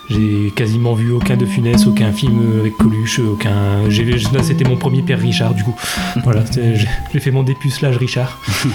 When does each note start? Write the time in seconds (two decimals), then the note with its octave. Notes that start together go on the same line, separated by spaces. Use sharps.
0.15 A3
1.21 G3
1.73 G#3
2.26 G#3
2.79 A3
3.85 G#3
3.99 D#3
4.12 E3
4.25 D#3
4.39 E3
4.65 F3
5.97 F#3
6.23 B2
6.37 A#2
6.50 B2